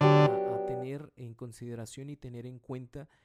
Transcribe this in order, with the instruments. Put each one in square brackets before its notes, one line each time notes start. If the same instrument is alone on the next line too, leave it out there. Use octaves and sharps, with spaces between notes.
[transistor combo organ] D3 [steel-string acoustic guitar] F#3 B3 D4 G4